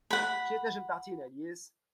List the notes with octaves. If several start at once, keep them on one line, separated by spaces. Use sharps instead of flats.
F#5 B5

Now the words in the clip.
شنو تنجم تعطينا الياس